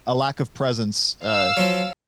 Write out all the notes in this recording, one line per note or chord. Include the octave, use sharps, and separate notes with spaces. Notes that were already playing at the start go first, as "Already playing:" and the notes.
F5 E6
F3 F#3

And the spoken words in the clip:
a lack of presence uh